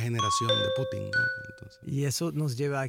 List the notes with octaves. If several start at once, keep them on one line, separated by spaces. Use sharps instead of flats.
C#6
C5
F#6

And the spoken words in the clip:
generación de Putin, ¿no? Entonces, ¿Y eso nos lleva a